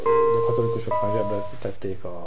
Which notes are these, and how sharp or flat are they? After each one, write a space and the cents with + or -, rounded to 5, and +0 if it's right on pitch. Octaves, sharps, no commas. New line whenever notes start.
A#4 -15 C6 +0
D#5 +0 B5 +0